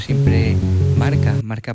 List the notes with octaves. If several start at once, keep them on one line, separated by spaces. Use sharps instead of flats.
C#3
F#2
F#2
F#2
C#3
C#3
F#2